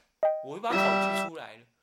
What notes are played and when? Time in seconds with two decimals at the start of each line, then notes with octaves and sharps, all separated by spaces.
0.23 D#5 G5
0.70 G3 E5